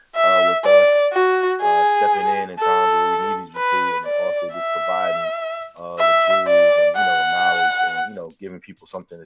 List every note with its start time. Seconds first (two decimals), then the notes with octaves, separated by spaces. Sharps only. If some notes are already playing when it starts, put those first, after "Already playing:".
0.16 E5
0.65 D5
1.13 F#4
1.61 G#4
2.60 A4
3.56 B4
4.05 D5
4.54 E5
5.99 E5
6.47 D5
6.96 F#5